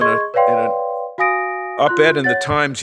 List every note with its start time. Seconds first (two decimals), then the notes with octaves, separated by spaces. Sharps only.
0.01 G#4 D#5 C6 C#6 G#6
0.34 B4 C#5 D5 F5 G5 C6
1.18 F#4 F5 G#5 D#6 A#6 D7
1.87 F4 C6 F#6
2.24 C#5 F#5 A6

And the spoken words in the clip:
in a in an op-ed in the Times